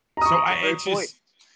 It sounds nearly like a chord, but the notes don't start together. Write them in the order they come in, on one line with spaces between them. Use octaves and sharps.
A#5 D#6 C#6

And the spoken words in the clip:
So I it's just